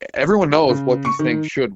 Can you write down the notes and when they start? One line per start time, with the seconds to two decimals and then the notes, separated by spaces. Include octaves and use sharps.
0.69 C#3
1.05 C#6
1.19 D#3